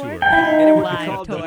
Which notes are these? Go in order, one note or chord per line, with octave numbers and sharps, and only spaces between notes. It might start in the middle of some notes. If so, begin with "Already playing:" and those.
G5
E4
D#4